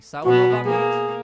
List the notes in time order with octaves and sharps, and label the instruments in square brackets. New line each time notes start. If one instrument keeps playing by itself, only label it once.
[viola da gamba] B2 B3 [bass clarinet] F#4
[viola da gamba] A#3 [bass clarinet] G#4